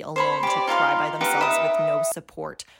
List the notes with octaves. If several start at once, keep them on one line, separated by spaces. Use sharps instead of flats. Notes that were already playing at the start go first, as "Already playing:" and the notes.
C5 C#5 B5
G4 D5
D#4 F4 F5 C6
D#4 G4 B4 F#5
E5 D#6